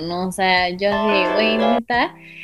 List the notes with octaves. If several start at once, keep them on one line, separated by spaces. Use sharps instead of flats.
D5 E5 A5 C6 A6
D#4 C5 A5 F#6
F#4 G4 B4 C#5 D5 E5
B4 C#5 D5 E5 F5 G#5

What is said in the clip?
¿No? O sea, yo así, güey, neta.